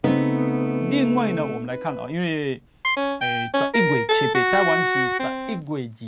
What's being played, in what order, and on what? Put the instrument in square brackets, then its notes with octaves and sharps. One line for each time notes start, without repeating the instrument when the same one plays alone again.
[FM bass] C#3 [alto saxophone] A3 [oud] B3 [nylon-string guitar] C4 D#4
[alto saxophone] B4
[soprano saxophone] C6
C#4
G5
C#4
A#4
A4
F#4
C4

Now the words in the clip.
另外呢，我们来看啊，因为诶，十一月七八，台湾是十一月